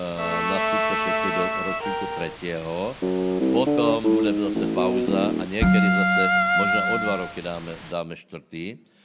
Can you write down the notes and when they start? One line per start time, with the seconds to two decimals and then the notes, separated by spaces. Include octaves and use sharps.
0.18 A3 E5 C#6
1.82 A#4 G5
3.02 F#2
3.40 C2
3.67 D3
4.04 A2
4.25 G#2
4.55 A1
4.76 B2
5.07 D#1
5.62 F#3 F5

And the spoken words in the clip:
nastupte všetci do ročníku třetího, potom bude zase pauza a někdy zase, možná o dva roky dáme, dáme čtvrtý,